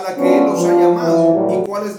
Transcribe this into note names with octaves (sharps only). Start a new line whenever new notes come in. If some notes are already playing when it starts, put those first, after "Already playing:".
F3 B3 C#4 D4
F3
E3
A2 F#3 G3 F#4